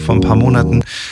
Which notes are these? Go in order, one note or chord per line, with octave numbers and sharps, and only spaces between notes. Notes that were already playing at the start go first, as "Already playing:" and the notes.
Already playing: D#2
C#3 F#3 A#3
D#2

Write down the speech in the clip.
vor ein paar Monaten,